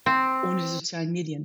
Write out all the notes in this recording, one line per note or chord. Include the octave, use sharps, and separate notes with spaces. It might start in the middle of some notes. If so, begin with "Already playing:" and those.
C4